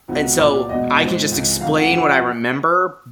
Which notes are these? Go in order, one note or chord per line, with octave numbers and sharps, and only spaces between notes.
C#2 C3 D#3 F#3 B3
A#2 F#3 A#3 D5
E2 B2 G#3 B3 D#5
G#2 F3 G#3 C4
C#2 C3 E3 G#3
F2 C3 E3 A3 F5
F#5
F2 C3 F3 F#5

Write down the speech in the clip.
and so I can just explain what I remember.